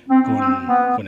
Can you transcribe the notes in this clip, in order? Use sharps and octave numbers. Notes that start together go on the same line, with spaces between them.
C4
C4
B3